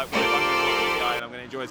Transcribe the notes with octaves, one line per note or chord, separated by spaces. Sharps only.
F4 G4 A4 A#4 C5 D5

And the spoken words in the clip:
like, well, if I'm going to watch this guy and I'm going to enjoy his